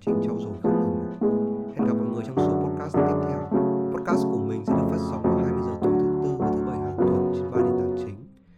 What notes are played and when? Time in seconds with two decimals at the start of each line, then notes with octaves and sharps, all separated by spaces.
0.07 A2 F3 G#3 B3
0.64 A2 F3 G#3 B3
1.21 A2 G#3 B3
1.79 A2 G#3 B3
2.37 F#2 D3 G#3 D4 F#4
2.94 F#2 D3 G#3 D4 F#4
3.51 C#3 F#3 A3
4.09 C#3 F#3 A3
4.67 F2 C#3 F#3 A3
5.24 F2 C#3 F#3 A3
5.82 D2 D3 F#3
6.40 D2 D3 F#3
6.98 F#2 C#3 F#3 B3 F4
7.55 F#2 C#3 F#3 B3 F4